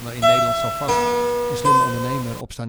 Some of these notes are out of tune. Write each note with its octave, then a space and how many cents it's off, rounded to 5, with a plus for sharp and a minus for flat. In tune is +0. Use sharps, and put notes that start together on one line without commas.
E5 +25
B3 -40
C5 -40